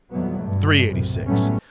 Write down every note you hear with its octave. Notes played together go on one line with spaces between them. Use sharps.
F2 B2 E3 F#3 G3 B3
G2 A3
B1 F#2 A2 C3
A2 F#3 G3 A3 B3 C#4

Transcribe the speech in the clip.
386.